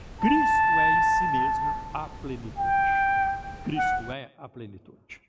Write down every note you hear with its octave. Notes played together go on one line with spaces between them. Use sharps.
A5
G5
F#5